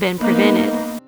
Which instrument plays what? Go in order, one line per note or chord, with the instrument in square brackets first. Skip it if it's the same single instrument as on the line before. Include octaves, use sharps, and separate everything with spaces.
[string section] A#3 B3 D#4 B4